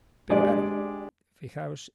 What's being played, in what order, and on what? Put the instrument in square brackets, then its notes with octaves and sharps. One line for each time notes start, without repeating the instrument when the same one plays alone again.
[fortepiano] G#3 D4 G4 D5